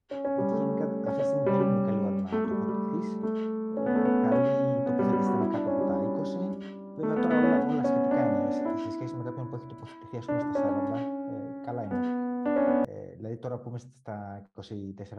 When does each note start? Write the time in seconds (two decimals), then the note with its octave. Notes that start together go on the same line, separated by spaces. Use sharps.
0.11 C#4
0.25 C#4
0.38 G3
0.52 A3
1.06 C#4
1.20 C#4
1.46 G3
1.60 G3
2.32 A3
2.45 A3
2.51 G3
2.69 G3
3.23 A3
3.77 C#4
3.86 B3
3.95 A3
4.05 B3
4.32 C#4
4.86 B3
4.99 G3
5.13 G3
5.26 F#4
5.40 E4
5.53 D4
5.67 C#4
5.80 G3
7.03 A3
7.16 B3
7.31 B3
7.44 C#4
7.57 B3
7.84 C#4
8.11 D4
8.65 E4
10.28 D4
10.42 D4
10.55 C#4
10.69 C#4
11.91 B3
12.46 D4
12.56 C#4
12.67 B3